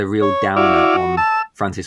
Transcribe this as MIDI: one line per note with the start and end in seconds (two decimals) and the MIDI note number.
0.21 0.46 73
0.57 0.96 64
0.57 1.13 66
0.57 0.96 74
0.57 0.96 77
1.17 1.41 81
1.17 1.42 88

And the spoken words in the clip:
a real downer on Francis